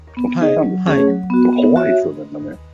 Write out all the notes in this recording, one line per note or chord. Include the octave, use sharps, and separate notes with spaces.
B3
D#4 G#4 D#5
F#3
A3 C#4 G#4 C#5
F#3
B3 F#4
B3
F#4 C#5 E5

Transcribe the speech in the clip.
聞いたんですけど、はい怖いですよね、なんかね。